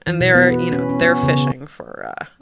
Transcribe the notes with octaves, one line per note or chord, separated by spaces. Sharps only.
E3
B2
B3
B4
C#4
C#4
B3
C#3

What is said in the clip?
And they're, you know, they're fishing for, uh,